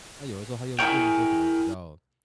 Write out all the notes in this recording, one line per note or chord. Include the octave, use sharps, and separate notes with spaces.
E4 G#4 A#4 C#5 G5